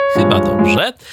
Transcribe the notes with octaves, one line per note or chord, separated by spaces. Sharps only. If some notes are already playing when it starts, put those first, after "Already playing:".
Already playing: C#5
G2 F3 G#3
F3 G#3